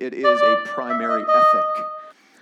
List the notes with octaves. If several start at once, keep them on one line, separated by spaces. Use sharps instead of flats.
D5
D5
E5
D#5
D#5